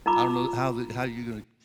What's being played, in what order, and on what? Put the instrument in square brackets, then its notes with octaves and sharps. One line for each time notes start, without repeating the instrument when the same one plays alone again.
[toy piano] D#4 F4 A#5 B5 D6